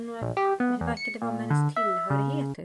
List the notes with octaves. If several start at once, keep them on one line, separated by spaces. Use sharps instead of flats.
A#1
G4
B3
E2
C#7
A#2
D3
E5
C#3